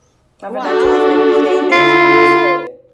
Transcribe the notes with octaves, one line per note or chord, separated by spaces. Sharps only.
D4 F#4 A4
D3 E4 F4